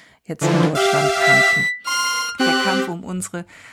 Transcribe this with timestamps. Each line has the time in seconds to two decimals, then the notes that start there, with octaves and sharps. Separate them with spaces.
0.41 D3 E3 F3
0.75 G4 E5 F5
1.22 B6
1.87 C6 F6
2.39 C4 G4 F#6